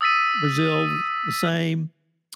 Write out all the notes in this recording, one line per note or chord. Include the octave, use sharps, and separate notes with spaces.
D#6 E6 A6 B6 D#7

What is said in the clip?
Brazil, the same.